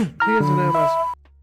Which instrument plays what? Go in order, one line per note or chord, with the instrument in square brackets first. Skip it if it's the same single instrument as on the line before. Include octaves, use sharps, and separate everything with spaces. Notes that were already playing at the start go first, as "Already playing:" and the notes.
[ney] E4 [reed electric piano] A#5 F6
[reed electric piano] D3 [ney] B5
[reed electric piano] E5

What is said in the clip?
fíjense nada más,